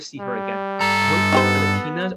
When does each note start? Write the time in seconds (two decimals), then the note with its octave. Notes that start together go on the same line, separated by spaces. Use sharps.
0.20 G3
0.81 G2 A4 A#5
1.33 B3 D#4 G4 C5